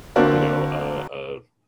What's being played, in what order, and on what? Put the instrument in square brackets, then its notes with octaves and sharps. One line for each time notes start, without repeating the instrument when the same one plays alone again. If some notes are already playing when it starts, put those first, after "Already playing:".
[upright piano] D3 A#3 C4 D4 F#4 A#4